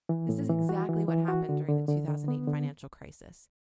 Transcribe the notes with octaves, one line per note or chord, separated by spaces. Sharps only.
E3
A2
E3
F#4
E3
E3
F#4
D3
D3
D3
D3
B3
D3